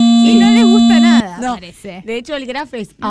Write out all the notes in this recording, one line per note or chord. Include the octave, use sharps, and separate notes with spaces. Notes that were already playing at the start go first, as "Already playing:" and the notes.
Already playing: A#3